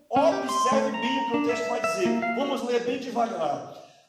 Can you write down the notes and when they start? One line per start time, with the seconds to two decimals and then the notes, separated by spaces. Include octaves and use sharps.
0.16 C#4
0.32 G4
0.49 C6
0.72 A3
0.94 A#5
1.34 D4
1.49 E5
1.84 E5
2.05 A#3
2.22 F5
2.40 F#4